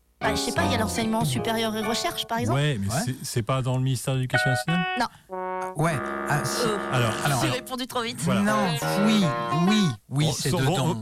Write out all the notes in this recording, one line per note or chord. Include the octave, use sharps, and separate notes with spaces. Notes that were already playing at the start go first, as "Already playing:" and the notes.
G#3 C#4 G4 F#5
F3 F#3 B3 D4 D#4
G5
A#2 G#3
A3 D5 F#5
D#5 F#5 F#6
F#4
F#3
C#2 F#2
C3
A#3
D#2
A#2
F4
F#4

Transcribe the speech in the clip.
Bah, je sais pas, il y a l'enseignement supérieur et recherche, par exemple. Ouais, mais Ouais. c'est- pas dans le ministère de l'Éducation nationale? Ah, Ouais. ah, si. Euh, Alors, Alors, J'ai répondu trop vite. Voilà. Non, oui, oui, oui, on, c'est on- dedans.